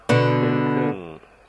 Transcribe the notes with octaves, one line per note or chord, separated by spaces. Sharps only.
B2 D3